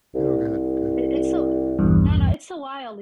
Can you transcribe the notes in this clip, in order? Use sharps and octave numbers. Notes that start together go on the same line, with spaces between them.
C2
A#1 E2 G2